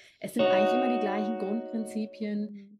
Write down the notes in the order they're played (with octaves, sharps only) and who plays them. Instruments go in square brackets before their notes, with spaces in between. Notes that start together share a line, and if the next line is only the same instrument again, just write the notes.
[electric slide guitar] D#4 F#4 [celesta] C#5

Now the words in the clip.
es sind eigentlich immer die gleichen Grundprinzipien, mhm.